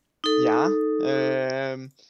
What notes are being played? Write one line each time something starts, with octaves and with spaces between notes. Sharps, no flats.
D#4 A4